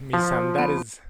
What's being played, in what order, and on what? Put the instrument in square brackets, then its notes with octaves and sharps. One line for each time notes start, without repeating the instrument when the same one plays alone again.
[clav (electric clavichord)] F3
[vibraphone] B3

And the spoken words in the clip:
mis andares